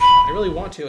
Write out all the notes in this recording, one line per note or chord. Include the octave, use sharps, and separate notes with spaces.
B5